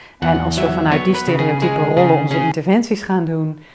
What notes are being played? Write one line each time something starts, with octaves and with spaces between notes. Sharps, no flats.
E2 F#5
F#3 E5
B3 C#5
B4
C#3
G#4
G#3 G#4
C#3 G#4
C#4 G#4